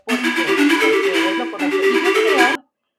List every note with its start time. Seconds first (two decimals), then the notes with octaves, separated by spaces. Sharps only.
0.09 B3
0.24 E4
0.36 E4
0.47 G4
0.57 D4
0.69 E4
0.80 A4
0.92 G4
1.03 G4
1.14 E4
1.59 D4
1.71 G4
1.82 G4
1.93 E4
2.05 G4
2.15 A4
2.27 G4
2.38 E4